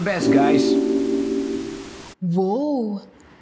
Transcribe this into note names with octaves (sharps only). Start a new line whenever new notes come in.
A#3 C#4 D4 E4 F#4 G4